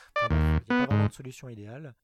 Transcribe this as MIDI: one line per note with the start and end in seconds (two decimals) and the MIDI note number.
0.16 0.26 74
0.30 0.58 39
0.70 0.85 59
0.90 1.07 44